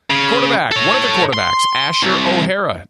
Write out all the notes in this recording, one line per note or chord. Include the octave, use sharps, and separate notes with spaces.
C#3
A4 C#5
C6
C2